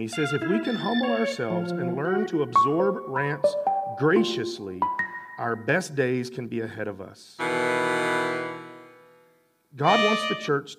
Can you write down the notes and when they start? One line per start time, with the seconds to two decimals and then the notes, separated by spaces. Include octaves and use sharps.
0.13 F5
0.42 E4
0.65 A6
1.03 C#5
1.50 F3
2.05 F#4
2.56 C#6
2.80 C5
3.16 B5
3.44 D5
3.67 G5
4.16 F4
4.82 B5
4.99 A#6
7.39 B2 D#3 E3
9.85 D5 D#5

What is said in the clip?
He says, if we can humble ourselves and learn to absorb rants graciously, our best days can be ahead of us. God wants the church